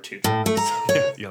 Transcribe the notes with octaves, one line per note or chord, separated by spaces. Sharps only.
A2
A3
A#5
C#5